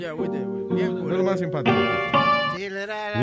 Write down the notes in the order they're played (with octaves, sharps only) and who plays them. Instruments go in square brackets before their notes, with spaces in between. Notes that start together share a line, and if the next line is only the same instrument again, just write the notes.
[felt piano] G3 A#3
F#3 A#3
F#4 C#5
[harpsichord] A#3 G4 G5 [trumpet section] D5 F5 C#6
[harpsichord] C#4 [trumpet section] D5 [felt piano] C6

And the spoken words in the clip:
Yeah, we did. we- bien No cool. es lo más simpático el tipo. Sí, él era...